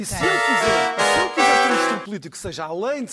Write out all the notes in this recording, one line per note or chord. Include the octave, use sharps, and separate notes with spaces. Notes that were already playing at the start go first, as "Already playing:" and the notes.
A4 A#4 D5 E5 F5 A#5
A#3 E4 F#4
G#3 B3 D4 F4 A#4
B3 G4 C#5 E5 G5
E3 F#3 C4